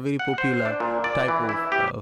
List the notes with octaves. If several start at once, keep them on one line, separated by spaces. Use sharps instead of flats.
F#5
C5
D4
A#2
D5
E3
E4
G4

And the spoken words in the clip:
very popular type of uh,